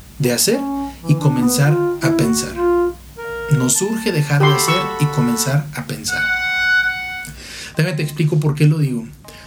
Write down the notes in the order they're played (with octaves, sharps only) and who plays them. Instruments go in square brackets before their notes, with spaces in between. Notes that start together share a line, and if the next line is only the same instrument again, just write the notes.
[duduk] C#4
E3
D4
B3
F4
E4
F#4
F4
[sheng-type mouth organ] A#4
A5
[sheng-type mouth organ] F#4 A4 B5 [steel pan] G4 C6
[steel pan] C#6 E6
[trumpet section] F#5
F#5